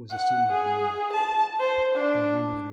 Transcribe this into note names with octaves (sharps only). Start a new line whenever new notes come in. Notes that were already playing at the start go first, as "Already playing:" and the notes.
F#5
G#4
A5
C5
D4